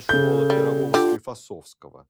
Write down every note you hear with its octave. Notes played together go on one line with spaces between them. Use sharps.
C#3 A4 G6
G3
D3 F4 G4